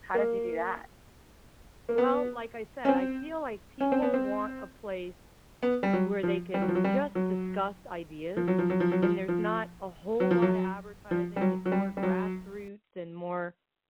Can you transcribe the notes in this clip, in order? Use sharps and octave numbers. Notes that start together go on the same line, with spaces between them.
A#3
A#3
B3
C#4
C4
C#4
C4
B3
C4
B3
G3
F#3
F3
G3
F#3
F3
F#3
G3
F#3
F3
F#3
F3
F#3
F3
F#3
F3
F3
F#3
F3
F#3
F3
G3
F#3
F#3
G3
G3
F#3